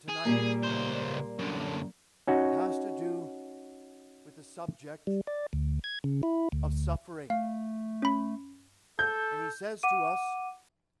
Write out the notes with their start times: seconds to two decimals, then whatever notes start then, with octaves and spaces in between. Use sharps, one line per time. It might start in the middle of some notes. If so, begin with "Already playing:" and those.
0.08 G#4
0.25 A#2 G3 A#3
0.63 C#2 C5
1.39 F#2 D3
2.27 C#4 D#4 F#4
5.07 G3
5.27 D5
5.53 D2
5.84 G#6
6.04 C#3
6.23 E4
6.52 D2
7.30 A3 F5
8.02 C#4 B5
8.99 A4 G6
9.83 F#5 D6 D#7